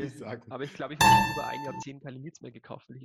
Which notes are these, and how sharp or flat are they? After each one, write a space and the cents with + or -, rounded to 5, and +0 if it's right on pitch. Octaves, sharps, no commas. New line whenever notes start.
A5 +10